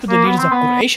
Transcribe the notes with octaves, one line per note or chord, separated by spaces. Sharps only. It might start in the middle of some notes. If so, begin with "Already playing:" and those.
A#3
B3
C4
B3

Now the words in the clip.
with the leaders of Quraysh